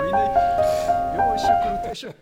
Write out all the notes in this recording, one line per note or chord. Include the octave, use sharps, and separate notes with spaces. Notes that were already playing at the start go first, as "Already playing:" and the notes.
Already playing: C#5
G5
F5
D#5
F5
G5
G5
F5